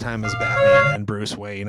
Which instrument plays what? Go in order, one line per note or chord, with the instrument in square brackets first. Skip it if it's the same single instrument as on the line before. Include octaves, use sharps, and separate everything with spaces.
[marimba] A#2 [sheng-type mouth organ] F5
[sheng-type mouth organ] F5
[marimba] C3
[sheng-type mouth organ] C#5
[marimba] C#3 [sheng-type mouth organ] F5
[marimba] D3